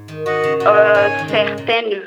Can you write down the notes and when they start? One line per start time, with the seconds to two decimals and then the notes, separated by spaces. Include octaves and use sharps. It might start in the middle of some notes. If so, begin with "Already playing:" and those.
Already playing: G#2
0.08 D#3
0.26 D#3 F#4 D#5 F#5
0.44 C#3
0.60 A#2 F#4
0.94 G#2 C#5 G#5
1.19 D#3
1.28 C#3 G#3
1.58 A#2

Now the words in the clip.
Euh, Certaines